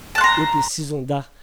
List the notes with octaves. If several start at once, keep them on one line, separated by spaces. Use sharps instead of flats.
A5 A#5 C6 F#6